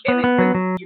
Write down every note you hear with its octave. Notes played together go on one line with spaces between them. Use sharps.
B3
B3
F#3
F#3